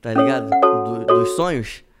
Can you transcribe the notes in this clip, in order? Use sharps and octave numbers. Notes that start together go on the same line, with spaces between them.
C#4 A4 C#5
F#5
F#4 A4 C#5 A5
F#4 A4 C#5